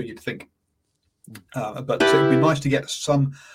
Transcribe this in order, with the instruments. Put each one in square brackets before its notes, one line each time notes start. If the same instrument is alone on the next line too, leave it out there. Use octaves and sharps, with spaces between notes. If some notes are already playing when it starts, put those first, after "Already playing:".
[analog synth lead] E4 [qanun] G4 B4 A5